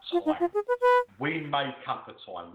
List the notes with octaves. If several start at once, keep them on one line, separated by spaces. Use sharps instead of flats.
F4
D#4
F4
G#4
B4
B4